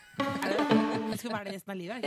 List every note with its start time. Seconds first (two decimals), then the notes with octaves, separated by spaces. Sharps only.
0.20 C#4
0.59 D4
0.71 A3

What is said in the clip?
Er det? Det skal være det resten av livet?